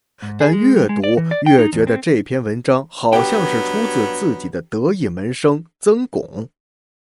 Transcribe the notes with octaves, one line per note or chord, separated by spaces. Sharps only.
G#2
G#4
G#3
G3
G#3
D5
E3
D5
G5
D#4
E2
C4
G2 F#3 B3 G4 F#5 G5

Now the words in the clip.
但越读越觉得这篇文章好像是出自自己的得意门生曾巩。